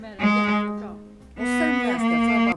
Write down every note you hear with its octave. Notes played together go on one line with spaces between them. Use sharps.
G#3
B3
A#3